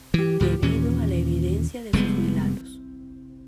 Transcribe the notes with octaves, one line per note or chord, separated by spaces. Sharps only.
E3
D2 A2 F3
D#2 A#2 E3 C#4
F1 G3 G#3 B3